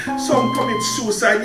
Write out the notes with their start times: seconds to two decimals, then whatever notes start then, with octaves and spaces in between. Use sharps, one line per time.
0.07 C4 C#5 G#5
0.33 B2 A3 C6